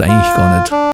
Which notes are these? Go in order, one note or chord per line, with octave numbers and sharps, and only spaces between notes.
F4
D4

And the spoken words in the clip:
eigentlich gar nicht.